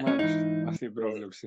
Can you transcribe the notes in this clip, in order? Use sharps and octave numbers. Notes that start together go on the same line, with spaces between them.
C#4
G#2 E3 D#4